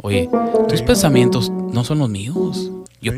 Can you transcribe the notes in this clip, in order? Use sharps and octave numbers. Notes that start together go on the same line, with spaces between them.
B3
A#3
A3
G3
F#3
F#3